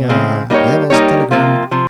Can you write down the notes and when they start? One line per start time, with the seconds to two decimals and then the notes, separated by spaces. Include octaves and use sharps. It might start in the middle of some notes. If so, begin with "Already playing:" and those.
0.09 C#3 G#3 C4
0.50 G3 A#3 D#4 G4 C#5
0.90 G3 A#3 D#4 G4 C#5
1.31 C3 F3 A#3 F4
1.71 C3 F3